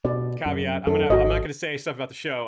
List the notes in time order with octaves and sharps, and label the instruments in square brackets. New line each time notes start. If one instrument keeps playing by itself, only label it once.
[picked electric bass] B2 [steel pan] D5
[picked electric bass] F#2
[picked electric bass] F#2 [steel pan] A4
[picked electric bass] G#1 [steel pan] F#4 D#5